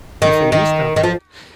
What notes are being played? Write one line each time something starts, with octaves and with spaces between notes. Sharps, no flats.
D#3
D#3
D#3
F3